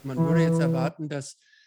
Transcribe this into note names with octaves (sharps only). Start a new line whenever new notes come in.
E3